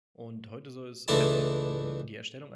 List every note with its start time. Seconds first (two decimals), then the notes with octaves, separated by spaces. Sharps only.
1.08 C#2 E3 A3 D4 E4 A5